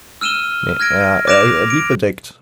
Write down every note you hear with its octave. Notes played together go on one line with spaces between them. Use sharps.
E6 F6 D#7 E7 G7
F6 G#6 A#6 D7
D6 F#6 A#6 D7 E7 F7
D7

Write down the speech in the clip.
nee, er, er, er blieb bedeckt,